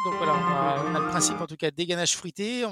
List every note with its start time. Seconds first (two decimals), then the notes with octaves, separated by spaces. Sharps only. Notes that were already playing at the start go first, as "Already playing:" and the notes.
Already playing: C6
0.12 G3
0.24 G3
0.33 F3
0.47 F3
0.62 D#3
0.76 D#3 D6
0.86 F3
0.97 D#3 D#6
1.05 F6
1.08 F3
1.12 D#6
1.19 G3 D6
1.30 G#3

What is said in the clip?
Donc voilà, on a, on a, le principe en tout cas des ganaches fruitées, on